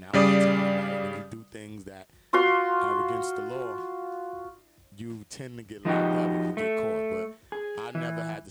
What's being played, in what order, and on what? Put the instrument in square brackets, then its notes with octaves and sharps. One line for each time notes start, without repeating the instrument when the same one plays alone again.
[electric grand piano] C#3 G3 D5 D#6
[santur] F4 F#4 F5 C6
[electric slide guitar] F3 D#4 F#4 G4
A3
G#4
E3